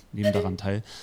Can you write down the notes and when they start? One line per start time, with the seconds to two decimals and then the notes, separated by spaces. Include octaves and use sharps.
0.24 D#5
0.34 G#4